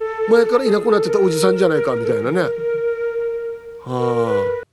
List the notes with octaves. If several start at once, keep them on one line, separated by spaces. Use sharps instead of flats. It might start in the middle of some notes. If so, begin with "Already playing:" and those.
Already playing: A4
A4
G#4
A4
A4
A#4
A4
A#4
A#4
B4